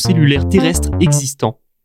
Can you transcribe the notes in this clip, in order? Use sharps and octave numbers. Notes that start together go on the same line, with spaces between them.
A#2
F2
C4
D2
F#2
D3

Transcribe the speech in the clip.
cellulaires terrestres existants.